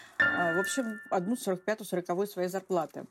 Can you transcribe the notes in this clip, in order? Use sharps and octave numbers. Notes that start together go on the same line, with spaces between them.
F6 A6